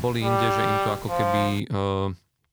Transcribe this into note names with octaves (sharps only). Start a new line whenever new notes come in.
G3
F3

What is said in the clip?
boli inde, že im to ako keby uh,